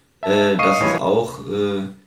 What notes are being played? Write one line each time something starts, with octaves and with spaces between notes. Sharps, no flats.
E5 A5
D#5 F5 C#6 D#6 C7 D#7
D#2 E3 C#5 B5